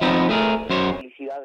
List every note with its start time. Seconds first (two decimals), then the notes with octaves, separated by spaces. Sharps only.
0.01 F3 B3 C4 D#4
0.29 A3 G#4 A#4
0.70 F#2 C5 C#5